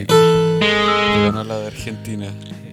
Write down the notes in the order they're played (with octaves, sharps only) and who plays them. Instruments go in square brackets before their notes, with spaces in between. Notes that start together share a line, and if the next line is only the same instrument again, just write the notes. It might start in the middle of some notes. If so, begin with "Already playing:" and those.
[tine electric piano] E3 [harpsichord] A4 B4
[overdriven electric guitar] G#3
[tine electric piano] D#6 E6